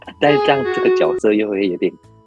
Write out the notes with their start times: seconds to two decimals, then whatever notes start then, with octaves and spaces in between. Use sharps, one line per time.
0.27 G#4
0.65 F#4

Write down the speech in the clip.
但是这样这个角色又会有点